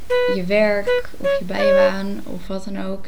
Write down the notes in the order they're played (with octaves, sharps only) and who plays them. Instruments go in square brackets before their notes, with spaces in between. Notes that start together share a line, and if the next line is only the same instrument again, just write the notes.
[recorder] B4
B4
C#5
D5
C#5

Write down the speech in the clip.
je werk of je bijbaan of wat dan ook.